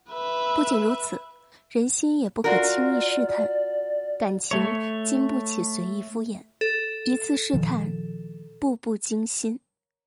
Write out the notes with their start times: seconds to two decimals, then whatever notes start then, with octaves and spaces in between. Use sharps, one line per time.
0.12 B4 E5
2.44 F4 F#4 A#4 D5
4.51 A3 C#5
6.61 A4
7.53 A#2 D#3 F3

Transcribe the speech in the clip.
不仅如此，人心也不可轻易试探，感情经不起随意敷衍，一次试探，步步惊心。